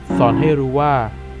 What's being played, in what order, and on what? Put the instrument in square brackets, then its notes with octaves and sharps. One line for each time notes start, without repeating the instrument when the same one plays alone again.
[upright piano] E2 C#3 F#3 [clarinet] C#4
[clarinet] E4